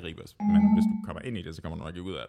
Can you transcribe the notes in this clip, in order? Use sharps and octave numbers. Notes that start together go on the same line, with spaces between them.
G#3
G3
A3